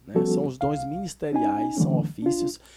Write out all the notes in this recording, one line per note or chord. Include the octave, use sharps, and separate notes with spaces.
F3 G3 B3 C#4 F#4 A4
C2 F5
C#4 D#4 G#5
D3 E3 F#3 A3 C#4
D4 F4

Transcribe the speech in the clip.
Né? São os dons ministeriais, são ofícios,